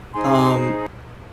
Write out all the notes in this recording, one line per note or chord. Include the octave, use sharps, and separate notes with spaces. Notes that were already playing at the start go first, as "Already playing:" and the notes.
D#4 G#4 C5 G#5 C6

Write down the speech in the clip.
um,